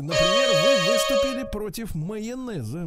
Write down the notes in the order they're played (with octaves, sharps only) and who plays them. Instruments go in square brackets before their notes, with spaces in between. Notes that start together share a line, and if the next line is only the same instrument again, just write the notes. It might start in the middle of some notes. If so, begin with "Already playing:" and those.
[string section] C#5 D#5